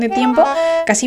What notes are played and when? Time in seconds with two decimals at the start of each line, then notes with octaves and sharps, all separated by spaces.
0.10 G4
0.21 A4
0.32 A#3
0.43 C#4
0.54 E4